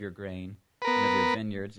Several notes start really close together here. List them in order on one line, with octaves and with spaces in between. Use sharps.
B4 A#4 B3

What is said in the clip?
your grain and of your vineyards